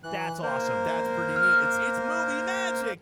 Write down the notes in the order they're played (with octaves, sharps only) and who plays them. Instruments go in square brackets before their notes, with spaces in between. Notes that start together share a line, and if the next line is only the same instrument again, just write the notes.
[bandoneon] E3 F#6
A#3 A#4 C5
[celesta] F6